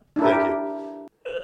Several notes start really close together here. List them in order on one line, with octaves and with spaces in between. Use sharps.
D4 E4 A#4 G4